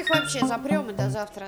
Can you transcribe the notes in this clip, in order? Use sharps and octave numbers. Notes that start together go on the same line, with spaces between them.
A#6
D3 F6 A6
C4
G3
C3